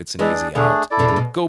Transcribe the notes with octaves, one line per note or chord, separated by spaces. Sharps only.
E3 G#3 D4 G#4 D5
B2 D3 A3 D4 G#4
E4 A4 D5
B2 D3
C#3
B2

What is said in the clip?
it's an easy out, go